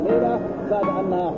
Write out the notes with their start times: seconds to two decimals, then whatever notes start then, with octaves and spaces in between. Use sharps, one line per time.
0.08 A#2 F#3 C#4 F4 D#5
0.82 D#3 F#3 C#4 C#6